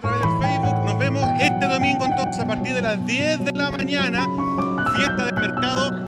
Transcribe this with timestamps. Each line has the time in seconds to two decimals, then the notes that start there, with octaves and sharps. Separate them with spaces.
0.04 A2 C#6
0.23 E3 B5
0.43 E3 G5
0.63 A2 F#5
0.83 A2
1.03 E3
1.22 B2 G5
1.42 F#3 F#5
1.62 F#3 F#5
1.81 B2 G5
2.01 B2
2.06 G5
2.11 F#5
2.21 F#3
2.26 G5
2.41 B2
2.61 F#3
2.81 F#3
3.00 B2
3.20 B2
3.40 F#3
3.60 C#3
3.79 F#3
3.99 F#3
4.18 C#3 B5
4.38 C#3 C#6
4.57 F#3 D6
4.78 B2 F#6
4.86 E6
4.95 F#3 F#6
5.07 G6
5.17 F#3
5.37 B2 F#6
5.57 B2 E6
5.77 F#3 F#6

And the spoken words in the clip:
través del Facebook. Nos vemos este domingo entonces a partir de las 10 de la mañana. Fiesta del mercado